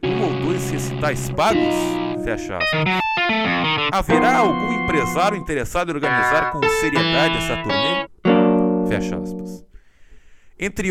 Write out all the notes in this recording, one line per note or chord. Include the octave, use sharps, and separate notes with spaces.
C2 C#4 F#4
B1 D#4 F4 A#5
D#5
D#3
F#3
A5
F4
A3
F2
D#3
D3
D#3 F3 B3 F#4 C6
B2
A4
E3
C#4
F#3 A#3 D4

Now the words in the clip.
um ou dois recitais pagos? Fecha aspas. Haverá algum empresário interessado em organizar com seriedade essa turnê? Fecha aspas. Entre